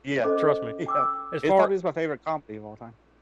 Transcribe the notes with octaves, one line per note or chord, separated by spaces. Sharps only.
C#4 A4 C5 D#5 D6
G5 D6 E6